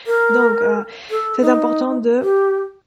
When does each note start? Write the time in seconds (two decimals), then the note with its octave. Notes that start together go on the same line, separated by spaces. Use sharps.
0.07 A#4
1.10 A4
1.42 D#4
2.22 G4